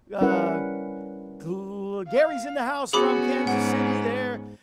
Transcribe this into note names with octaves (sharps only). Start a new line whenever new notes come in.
G3 C#4 E4 A#4 B4 F#5
F5
B3 C#4 F#4 G#4 B5 D6
G#2 F#5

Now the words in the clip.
Uh, Gary's in the house from Kansas City there.